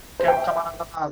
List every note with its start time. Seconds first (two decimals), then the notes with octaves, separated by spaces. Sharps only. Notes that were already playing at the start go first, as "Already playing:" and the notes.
0.20 C5
0.28 G5
0.37 E5